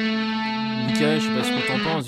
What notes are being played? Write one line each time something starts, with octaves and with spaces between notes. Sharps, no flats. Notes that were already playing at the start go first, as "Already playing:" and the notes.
Already playing: A3
A3
B3
A3
G#3
F#3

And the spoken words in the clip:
Lucas, je sais pas ce que t'en penses.